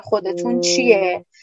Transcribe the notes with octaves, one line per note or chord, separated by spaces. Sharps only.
F3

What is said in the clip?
خودتون چیه؟